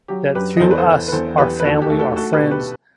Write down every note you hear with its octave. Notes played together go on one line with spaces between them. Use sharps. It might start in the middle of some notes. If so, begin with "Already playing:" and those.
F#3 G4
F#2 G4 B4
D#5
E2 A4 C5
B4
A4 C5
E2
B4
E2 A4 C5
E2 G4 B4
B4
D#2 F#4 A4
G4
A3
F#4 A4
A3 F#4 A4
G4 B4
B2
G4 B4